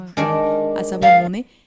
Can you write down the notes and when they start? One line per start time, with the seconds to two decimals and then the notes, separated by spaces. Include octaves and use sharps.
0.17 D#3 G#3 D4
1.02 F3 F5